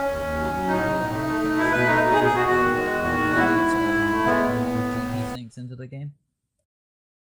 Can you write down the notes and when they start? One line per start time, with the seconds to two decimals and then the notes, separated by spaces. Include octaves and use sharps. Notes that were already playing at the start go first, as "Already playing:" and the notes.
Already playing: C#4
0.08 D#2
0.23 D#2
0.38 F#3
0.53 F#3
0.67 A2 D#4
0.83 F#3
0.97 A2
1.12 A3
1.27 A3
1.42 A3
1.57 B2 E4
1.72 B2 B4
1.86 A3 D#4
2.01 B2 D#4
2.13 G#4
2.16 B2
2.24 G#4
2.32 B2 F#4
2.46 E2 F#4
2.61 D#3
2.76 G#3
2.91 E2
3.05 D#3
3.21 E2
3.36 G#2 E4
3.50 G#2
3.65 G#2
3.81 G#2
3.95 G#2
4.10 A3
4.25 G#3 B3
4.40 A2
4.55 A2
4.70 A2
4.84 A2
5.00 A2